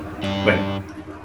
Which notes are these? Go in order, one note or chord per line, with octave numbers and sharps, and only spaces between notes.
G2 D4